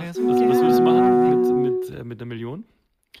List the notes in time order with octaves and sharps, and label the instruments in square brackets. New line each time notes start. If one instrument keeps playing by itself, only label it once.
[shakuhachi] B3 [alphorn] F#4